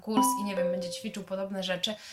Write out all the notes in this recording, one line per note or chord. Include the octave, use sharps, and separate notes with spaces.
C4 B5
C5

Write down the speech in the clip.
kurs i nie wiem, będzie ćwiczył podobne rzeczy,